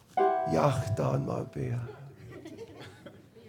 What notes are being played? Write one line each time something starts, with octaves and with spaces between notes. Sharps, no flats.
E4 G4 C5 F#5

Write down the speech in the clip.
Yacht an Marbella.